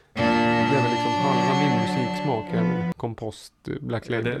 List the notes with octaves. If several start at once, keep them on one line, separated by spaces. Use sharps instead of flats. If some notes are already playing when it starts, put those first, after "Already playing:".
A#2 D4
D3 F#3
F3 B3